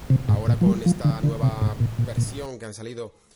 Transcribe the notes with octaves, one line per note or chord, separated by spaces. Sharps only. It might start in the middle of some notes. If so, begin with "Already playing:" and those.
C3
G#2
A#2
F3
G3
F3
D3
D3
C3
G#2
A#2
A#2
A#2